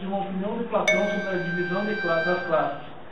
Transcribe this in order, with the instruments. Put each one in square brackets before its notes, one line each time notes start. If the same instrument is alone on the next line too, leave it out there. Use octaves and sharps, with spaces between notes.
[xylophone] D#5 C#7 [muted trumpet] G5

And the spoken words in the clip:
de uma opinião de Platão sobre a divisão das classes.